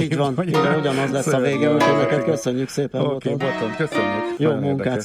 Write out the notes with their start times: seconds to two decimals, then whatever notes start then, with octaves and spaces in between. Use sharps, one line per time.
0.54 F3 F#3 D#4 A#4
1.52 D4
1.80 E4 F#4 G#4 C#5 E5
3.40 F#3 D#4 D#5 E5
3.92 A#3 D#4 F4 D5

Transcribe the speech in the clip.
Így van, így van, ugyanaz lesz a vége, úgyhogy neked köszönjük szépen. Oké, okay, Boton, köszönjük. Jó Nagyon munkát, érdekes.